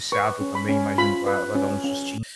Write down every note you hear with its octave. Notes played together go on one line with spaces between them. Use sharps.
B4 C#6
C#4
B5
C#4
F4 B5
B4
C#4
C#4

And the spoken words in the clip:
Seattle também. Imagino que vai, vai dar um sustinho.